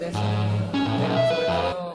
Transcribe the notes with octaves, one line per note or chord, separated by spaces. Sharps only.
G#2
C#4
A2
B1
E5
B4
F2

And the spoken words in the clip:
de eso, pero sobre todo